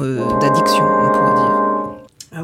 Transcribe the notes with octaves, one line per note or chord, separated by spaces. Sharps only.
C3 G#3 A#3 C#4 D4 C5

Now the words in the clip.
euh, d'addiction, on pourrait dire. Ah